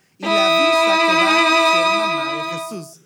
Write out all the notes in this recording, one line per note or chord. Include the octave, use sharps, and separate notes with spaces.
E4 D#6